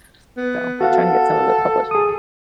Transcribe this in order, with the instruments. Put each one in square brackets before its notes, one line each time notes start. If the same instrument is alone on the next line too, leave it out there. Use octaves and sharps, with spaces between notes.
[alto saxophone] B3
[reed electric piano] F#4 F5 F#5 [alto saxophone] A4
[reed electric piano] G#4 D#6